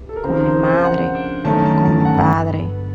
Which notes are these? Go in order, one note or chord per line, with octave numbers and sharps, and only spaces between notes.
A4
A#4
C#3 F3 C4 C5
A#4
C5
C5
F#5
F#2 D#3 A3 C#4 A5
A5
A5
F#5